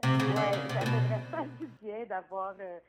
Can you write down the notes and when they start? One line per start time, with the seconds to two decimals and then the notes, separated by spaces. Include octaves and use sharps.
0.03 C3
0.20 C#3
0.36 D3
0.53 C#3
0.69 C3
0.81 A#2
0.86 B2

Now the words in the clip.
ouais, ça fait vraiment du bien d'avoir.